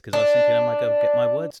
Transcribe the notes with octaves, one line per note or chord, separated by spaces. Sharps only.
D4